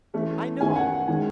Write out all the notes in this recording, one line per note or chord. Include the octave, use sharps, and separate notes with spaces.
E3 A3 C#4
D#3 A3 C#4 G#5
G#5
F#5
F#5
D#3 G#3 C#4 G#5